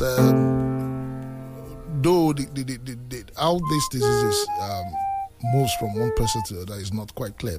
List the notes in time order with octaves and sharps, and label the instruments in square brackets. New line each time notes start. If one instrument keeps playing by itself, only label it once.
[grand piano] C3 A3
[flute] C6
G#4
G#5
F5
G5
F5
A4
A5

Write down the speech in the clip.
Um, though the, the, the, the, how this disease um, moves from one person to another is not quite clear.